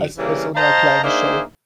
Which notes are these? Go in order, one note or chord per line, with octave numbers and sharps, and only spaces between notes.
C#3 E3 G3 A#3
C5 D#5 F5 A5 A#5
A#3 D4 D#4 G#4 C5 E5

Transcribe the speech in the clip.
Als bei so einer kleinen Show.